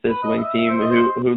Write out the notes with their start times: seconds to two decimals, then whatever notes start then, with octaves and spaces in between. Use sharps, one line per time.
0.08 B4
0.23 D#5
0.39 E5
0.54 E5
0.69 C5
0.80 D#5
0.90 C5